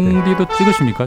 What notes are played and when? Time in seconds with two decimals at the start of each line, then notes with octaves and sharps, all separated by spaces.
0.14 G#3 C#4 F#4 B4
0.50 A4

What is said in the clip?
쫑디도 찍으십니까?